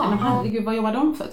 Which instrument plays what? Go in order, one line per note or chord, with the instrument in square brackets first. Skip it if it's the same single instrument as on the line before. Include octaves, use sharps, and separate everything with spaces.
[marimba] A#2
[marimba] B2 [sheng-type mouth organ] B3